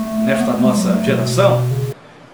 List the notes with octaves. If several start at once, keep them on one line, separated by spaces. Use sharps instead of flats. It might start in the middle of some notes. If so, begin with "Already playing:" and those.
Already playing: A3
B3
A3
G#3
F#3
A3
B2
C#3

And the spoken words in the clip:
nesta nossa geração.